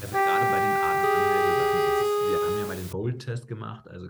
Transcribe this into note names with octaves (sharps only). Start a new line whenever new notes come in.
G4
G#4